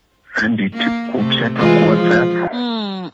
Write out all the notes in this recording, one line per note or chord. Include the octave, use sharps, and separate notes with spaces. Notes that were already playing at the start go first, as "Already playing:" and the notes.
A#3
C3 A3
E3 G#3 F4
F3